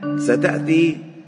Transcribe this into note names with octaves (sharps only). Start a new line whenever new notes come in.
D3 D4